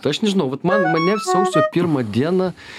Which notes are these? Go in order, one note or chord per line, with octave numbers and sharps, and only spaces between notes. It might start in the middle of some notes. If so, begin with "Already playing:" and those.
C#5
F#5
C#6
E6
F#4
D#5